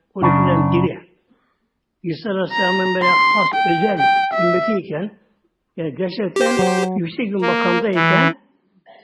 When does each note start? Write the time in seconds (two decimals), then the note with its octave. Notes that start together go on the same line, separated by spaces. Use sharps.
0.22 F#2 C#3 D4
2.52 A#5
3.02 C6
3.54 G5
3.98 G5
4.33 E5
6.36 G4 C5
6.59 F#3
7.41 A#3
7.95 E3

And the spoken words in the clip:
12'den biri İsa Aleyhisselam'ın böyle has, özel ümmetiyken yani gerçekten yüksek bir makamdayken